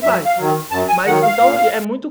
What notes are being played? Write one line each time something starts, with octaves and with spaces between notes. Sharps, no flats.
F#2 E5
F5
D#3 F#3
F#2 A5
G#5
D#3 F#3 F#5
F5
A#2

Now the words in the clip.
vai. Mas então é muito